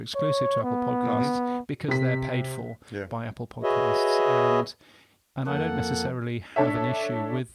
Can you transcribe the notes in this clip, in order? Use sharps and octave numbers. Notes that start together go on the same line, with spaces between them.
C#5
B3
C3 B6
F#4 G#4 B4 C#5 D#5 E5
F2 A#3 A4 F#5
D4 A4 C#5 E5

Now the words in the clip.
exclusive to Apple Podcasts mm-hmm. because they're paid for yeah. by Apple Podcasts. And and I don't necessarily have an issue with